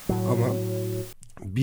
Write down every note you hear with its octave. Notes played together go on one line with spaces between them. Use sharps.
A2 F#3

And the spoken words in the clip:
Ama bir